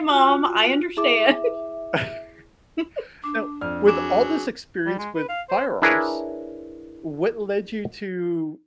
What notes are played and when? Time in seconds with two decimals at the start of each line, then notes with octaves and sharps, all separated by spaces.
0.09 F4 F#4
0.97 E4 G#4 E5 D6
3.24 D4 D6
3.61 F2 D5 F6
3.88 F#3 G#4 D6 E7
4.86 G3
4.98 G#3
5.15 B4
5.29 F5
5.49 C5
5.82 D4 E4 G#4 A#4 B4 C#5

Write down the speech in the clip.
mom. I understand. now, with all this experience with firearms, what led you to,